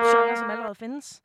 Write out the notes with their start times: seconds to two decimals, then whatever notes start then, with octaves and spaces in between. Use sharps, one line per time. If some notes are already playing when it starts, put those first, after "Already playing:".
Already playing: A#3